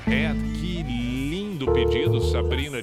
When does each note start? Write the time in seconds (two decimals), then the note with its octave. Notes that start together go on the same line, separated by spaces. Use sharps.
0.07 G#1 A3 B6
1.67 D1 F4 A4 A#4
2.06 A2
2.22 D#2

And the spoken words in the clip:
hand. Que lindo pedido, Sabrina